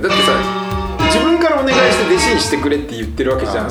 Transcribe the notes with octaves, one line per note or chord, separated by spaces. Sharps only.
A#2 F#3 D5
D#4 F4
F3 G#3 A#4
A3 D#4